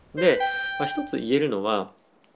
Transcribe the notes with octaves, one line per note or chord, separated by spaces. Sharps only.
C5
B4
G5